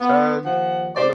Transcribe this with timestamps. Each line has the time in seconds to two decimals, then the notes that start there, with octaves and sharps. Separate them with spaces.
0.01 B3
0.44 D#2 F3 F#5
0.96 G#2 G4 C5 D5